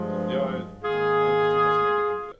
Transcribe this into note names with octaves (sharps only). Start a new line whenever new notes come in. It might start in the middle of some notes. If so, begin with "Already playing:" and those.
Already playing: G2 F3 G#3
G#2 D#3 A#3 F4 G#4